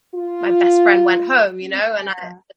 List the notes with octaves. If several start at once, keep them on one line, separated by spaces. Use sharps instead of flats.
F4